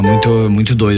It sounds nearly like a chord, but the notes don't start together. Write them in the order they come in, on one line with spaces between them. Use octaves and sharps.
A4 C5 F#4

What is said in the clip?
Muito, muito doido.